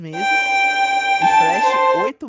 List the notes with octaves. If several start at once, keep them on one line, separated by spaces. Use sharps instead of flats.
G5
A5
C5